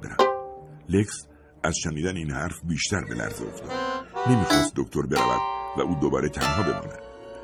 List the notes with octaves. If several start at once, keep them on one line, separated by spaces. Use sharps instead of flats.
G4 C5
B3 C4
F#4 G4 B4
D4 E4 F#5
G4 A#5 C6
D5 E5 F5 A5